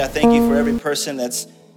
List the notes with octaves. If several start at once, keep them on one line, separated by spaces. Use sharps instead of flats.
A#3